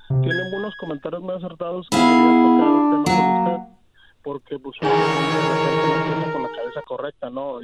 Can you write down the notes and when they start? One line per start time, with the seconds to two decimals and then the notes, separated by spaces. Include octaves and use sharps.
0.10 C3
0.31 G#6
1.92 B3 E4 G#4 F5
2.61 D4
3.06 F#3 A#3
4.83 D#3 E3 D#4 G#4 A#4 C#5 G#5